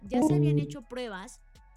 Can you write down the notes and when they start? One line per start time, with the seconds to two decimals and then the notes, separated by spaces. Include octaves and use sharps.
0.14 B3
0.22 D#4
0.30 D3